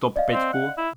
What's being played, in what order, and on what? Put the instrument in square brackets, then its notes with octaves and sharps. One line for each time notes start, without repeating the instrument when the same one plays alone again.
[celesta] D5 D#5 F5
[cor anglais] C4
F#5
E4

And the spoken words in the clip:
top 5,